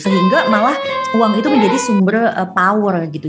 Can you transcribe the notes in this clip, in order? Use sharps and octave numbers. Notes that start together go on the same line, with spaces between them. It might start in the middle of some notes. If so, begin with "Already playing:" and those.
B4
C5
C5
C#5
C#5
C5
G#4
A4
A#4
B4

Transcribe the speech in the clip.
Sehingga malah uang itu menjadi sumber uh, power gitu.